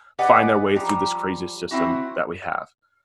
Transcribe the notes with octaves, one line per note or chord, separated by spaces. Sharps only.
G4 B4 D5 D#5 F#5 G#5
F3 G3 A#5
C4 C#4 E4 F#4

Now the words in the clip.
find their way through this crazy system that we have